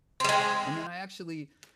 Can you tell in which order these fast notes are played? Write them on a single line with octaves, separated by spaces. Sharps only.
C4 G3 G#3